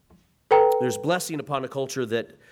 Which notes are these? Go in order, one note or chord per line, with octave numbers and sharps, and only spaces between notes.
A4 B4 G5 A#5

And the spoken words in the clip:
there's blessing upon a culture that